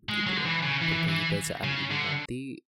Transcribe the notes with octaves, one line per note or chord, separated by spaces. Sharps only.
G#3
F#3
D3
E3
C#3
E3
E3
C#3
D3